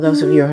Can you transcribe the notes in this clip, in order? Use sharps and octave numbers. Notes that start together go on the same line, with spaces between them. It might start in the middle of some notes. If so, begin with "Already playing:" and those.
D4
F#4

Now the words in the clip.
those of you who